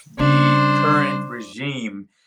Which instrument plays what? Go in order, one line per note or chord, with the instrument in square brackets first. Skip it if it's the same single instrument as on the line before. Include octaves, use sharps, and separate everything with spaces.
[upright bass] C#3 G3 [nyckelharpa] D4 C5